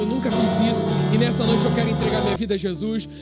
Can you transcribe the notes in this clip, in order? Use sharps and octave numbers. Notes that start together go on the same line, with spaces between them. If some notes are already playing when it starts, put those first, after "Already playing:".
Already playing: D#3 F#3 A#3
G2 D#3 F#3 A3 D4
F#2 D3 F#3
D#2 D3 F3 G#3 B3
B1 B2 G3 B3 D#4